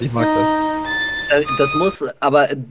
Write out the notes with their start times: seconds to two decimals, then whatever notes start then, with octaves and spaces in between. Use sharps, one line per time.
0.19 D#4
0.86 A6
1.45 D#6